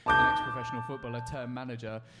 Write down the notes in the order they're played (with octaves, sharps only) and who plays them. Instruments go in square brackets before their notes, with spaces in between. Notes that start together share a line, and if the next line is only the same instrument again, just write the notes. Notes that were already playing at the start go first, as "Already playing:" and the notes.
[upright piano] A5 D6 G6